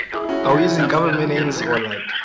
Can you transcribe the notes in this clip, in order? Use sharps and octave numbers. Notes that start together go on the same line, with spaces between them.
E4 G#4
E4
C#4 F#4
E3
C#3
C#3
C#3
E3
C#3 F#3
C#3
E3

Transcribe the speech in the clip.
Are we using government names or like